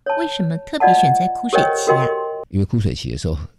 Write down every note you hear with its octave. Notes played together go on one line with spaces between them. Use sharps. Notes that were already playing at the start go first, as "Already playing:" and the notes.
C#5 A5
F4 D5 D#5 F#5 A5
G4 A#4 C5 C#5 D#5 G5
F#4 G4 A#4 D#5 G5 C6